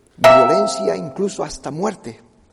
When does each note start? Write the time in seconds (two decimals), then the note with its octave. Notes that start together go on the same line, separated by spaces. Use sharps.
0.24 C3 A#3 E5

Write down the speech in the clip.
violencia, incluso hasta muerte,